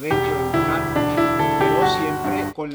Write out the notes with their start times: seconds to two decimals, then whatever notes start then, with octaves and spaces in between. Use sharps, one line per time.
0.11 E1 G4
0.54 D2 E4
0.96 E1 D4
1.17 E4
1.39 D2 A4
1.61 G4
1.82 G1 F#4
2.24 G2